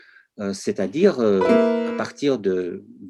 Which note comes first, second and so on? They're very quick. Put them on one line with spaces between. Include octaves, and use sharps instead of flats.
B4 E4 A#3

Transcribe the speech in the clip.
Euh, c'est-à-dire, euh, à partir de,